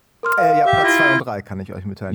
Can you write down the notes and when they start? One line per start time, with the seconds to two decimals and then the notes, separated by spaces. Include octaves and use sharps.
0.23 A#4 C6 F6
0.38 F5
0.65 G4 E5
0.83 E4 F4 A#6